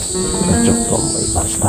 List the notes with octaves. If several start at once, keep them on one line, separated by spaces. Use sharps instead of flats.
F#3
D#3
A3
F3
A#3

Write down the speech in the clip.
ことはちょっと思いました。